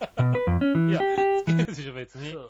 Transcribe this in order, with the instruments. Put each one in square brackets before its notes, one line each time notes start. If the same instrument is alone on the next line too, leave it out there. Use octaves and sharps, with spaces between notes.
[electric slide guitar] B2
B4
F2
C#4
E3
G4
G4
E3